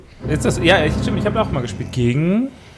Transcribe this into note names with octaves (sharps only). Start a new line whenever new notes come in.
C#2 G#2 C3 F#3 A3